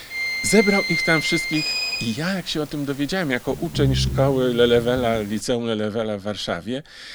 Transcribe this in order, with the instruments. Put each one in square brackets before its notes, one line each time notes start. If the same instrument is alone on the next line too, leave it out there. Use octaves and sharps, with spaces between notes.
[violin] C7
D#7
[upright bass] D2
C2
F1
D3
E2
D3
A2
D4